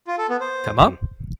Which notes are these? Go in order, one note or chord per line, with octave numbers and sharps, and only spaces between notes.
F4
A4
B3
C5